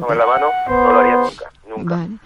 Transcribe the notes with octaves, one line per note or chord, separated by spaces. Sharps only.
F#5
B3 C5